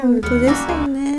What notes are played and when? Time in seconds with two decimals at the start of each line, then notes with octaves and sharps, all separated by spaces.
0.23 D#2 B3 F6 C#7
0.47 G3 A#3 C#4 F#4 F#5 A#5 E6
0.69 C#2 G#3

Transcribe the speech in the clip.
本当ですよね。